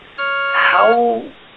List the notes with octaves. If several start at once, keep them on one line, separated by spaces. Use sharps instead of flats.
C#5 F6